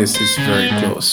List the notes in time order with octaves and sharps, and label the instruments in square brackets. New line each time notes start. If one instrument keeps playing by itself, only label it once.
[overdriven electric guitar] C5
C#3
B3
G#2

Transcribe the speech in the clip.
is, is very close